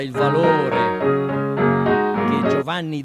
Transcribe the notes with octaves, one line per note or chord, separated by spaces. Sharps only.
C#3 G#3 D#4
F#3 D#4 A#4 D#5
F#3 D#4 A#4 C#5
C#3 F#3 C#4 G#4 D#5
C#3 G#3 C#4
F#2 C#3 F#3 A#3
G#3 D#4 F#4 D#5
G#2 F#3 A#3
F#3 C#4 G#4 D#5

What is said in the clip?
il valore che Giovanni